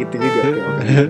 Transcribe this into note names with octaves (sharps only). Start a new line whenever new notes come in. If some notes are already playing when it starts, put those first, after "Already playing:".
Already playing: A2 E3 G3
A4
C#3 G3 A#4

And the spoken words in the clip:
gitu juga kayak makan Big